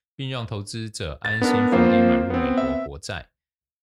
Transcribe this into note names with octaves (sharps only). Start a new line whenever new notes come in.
A6
B3 D4 A#4
F3 A#3 C4 F4 C5
B3 C4
E5